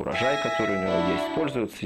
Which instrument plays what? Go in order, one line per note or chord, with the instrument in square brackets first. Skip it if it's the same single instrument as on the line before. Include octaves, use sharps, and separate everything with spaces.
[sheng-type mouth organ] E5 [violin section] G#5 A#6
[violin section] D4 E4 F#4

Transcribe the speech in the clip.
урожай, который у него есть, пользуется